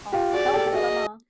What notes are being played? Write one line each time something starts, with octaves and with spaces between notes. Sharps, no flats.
F4 G4
F#4 G#4 D5
G#4
G4 A4
G4
F#4 G#4 D#5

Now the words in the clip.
好，还有别的吗？